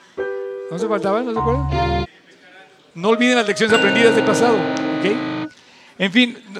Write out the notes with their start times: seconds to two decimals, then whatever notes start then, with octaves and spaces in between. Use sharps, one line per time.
0.17 G4 B4 G6
0.79 E4 A4 A#4
1.36 D2 C#3 F#5 A#5 C6
1.72 D#1 G3 F4 A#5
3.04 D#5
3.70 A2 D#3 C4 D#4 A4 A#4 F#6 F7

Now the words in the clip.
¿No se faltaban? ¿No se acuerdan? No olviden las lecciones aprendidas del pasado, ¿ok? En fin,